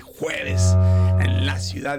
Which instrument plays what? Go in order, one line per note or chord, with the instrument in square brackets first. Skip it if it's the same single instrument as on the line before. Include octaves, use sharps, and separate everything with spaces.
[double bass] F#2